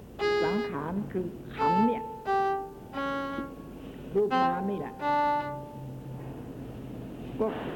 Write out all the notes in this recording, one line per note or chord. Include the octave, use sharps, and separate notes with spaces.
G#4
A4
G4
C#4
C4
D4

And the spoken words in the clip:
สังขารคือขันเนี่ยรูปนามนี่แหละก็